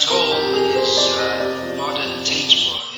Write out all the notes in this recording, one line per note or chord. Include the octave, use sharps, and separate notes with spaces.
C3 A#4
F2 G4
F2 G#4
F2 C5
F2 D5
C3 D#5
C3 D5
F3
C3
F2
F2
F2